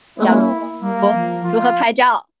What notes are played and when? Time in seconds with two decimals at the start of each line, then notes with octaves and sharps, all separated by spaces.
0.18 A#3 E4
0.81 G3 A#3
1.13 F3
1.45 F4